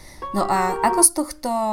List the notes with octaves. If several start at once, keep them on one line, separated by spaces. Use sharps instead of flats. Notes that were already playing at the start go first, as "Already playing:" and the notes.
C#5
G4
G4
A#4
F#4